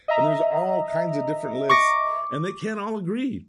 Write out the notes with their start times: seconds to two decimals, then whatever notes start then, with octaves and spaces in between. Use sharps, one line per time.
0.08 D#5 E5 A#5
1.69 C#6 D6 A#6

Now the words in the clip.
And there's all kinds of different lists and they can't all agree.